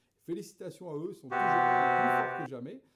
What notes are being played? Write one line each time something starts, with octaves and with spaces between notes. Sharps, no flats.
C3 B3 C4 F#4 G4